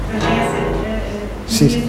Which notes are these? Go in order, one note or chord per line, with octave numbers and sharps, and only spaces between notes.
E2 G2 C#3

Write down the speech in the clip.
Portanto, é essa a, a ironia sim.